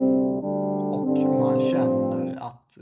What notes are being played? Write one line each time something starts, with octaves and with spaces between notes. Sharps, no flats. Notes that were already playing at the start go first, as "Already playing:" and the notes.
Already playing: D2 C3 G3 C4
D2 D3 G3 D4
G2 D3 G3 C4
G2 F3